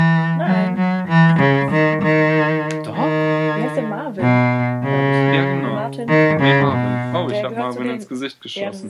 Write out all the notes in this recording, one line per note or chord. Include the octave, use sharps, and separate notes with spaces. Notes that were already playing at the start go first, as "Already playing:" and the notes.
Already playing: E3
F#3
F#3
E3
C#3
D#3
D#3
D#3
B2
C#3
D#3
C#3
B2